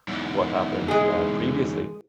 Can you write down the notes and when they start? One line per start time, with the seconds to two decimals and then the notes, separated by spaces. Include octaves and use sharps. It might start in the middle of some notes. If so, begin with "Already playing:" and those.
0.08 E2 G#2
0.88 G#3 G#4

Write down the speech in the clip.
what happened uh, previously.